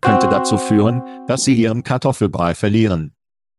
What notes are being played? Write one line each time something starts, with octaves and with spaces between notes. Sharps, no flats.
C4 F#4 C5